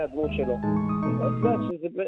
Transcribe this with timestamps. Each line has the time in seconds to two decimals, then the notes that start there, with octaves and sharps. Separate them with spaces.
0.23 D#2 D#3 G#3 E5
0.43 G#5
0.63 A2 E3 G#3 D#4 A5
0.77 C#6
0.89 D#6
1.03 D#4 C#6
1.05 B2 A3
1.23 D#6
1.43 A2 G#3 B3 D#4 C#6